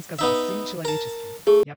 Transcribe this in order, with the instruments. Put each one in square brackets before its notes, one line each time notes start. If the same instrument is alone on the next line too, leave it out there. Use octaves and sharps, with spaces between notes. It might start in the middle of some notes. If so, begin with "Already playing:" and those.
[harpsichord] B3 D#4 E5
A#4 A5
[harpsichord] A3 [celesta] G#4